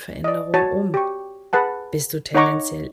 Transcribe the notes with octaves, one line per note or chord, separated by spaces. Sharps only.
D5 D#5
F#4 C#5 A5
G4 C#6
G#4 B4 F#5 A5
D#4 C#5 F#5 A#5 C#6 D6